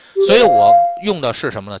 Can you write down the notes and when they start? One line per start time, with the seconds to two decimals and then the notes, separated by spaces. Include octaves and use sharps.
0.16 G4
0.28 C5
0.40 F5